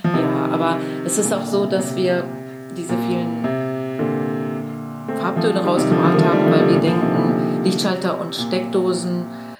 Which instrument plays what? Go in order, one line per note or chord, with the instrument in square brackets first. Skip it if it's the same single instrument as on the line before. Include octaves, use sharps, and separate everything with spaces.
[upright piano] F3
C3 D#3
A#2 D3
C3
C3
A#2
C3
A#2 D3
A3 C4
F3 A3
D#3 G3
C3 D#3
D3 F3
D3 F3
A#3
F3 A3
D#3 G3
D3 F3
C3
A#2 D3
D3 F3
C3 D#3
A#2 D3
C3
A#2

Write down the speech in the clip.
ja, aber es ist auch so, dass wir diese vielen Farbtöne rausgebracht haben, weil wir denken, Lichtschalter und Steckdosen